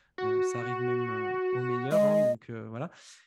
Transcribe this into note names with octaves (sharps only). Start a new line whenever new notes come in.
F#4
G#3 D#5